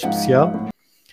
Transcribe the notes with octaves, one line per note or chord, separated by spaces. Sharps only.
G#2 F3 F#5
A2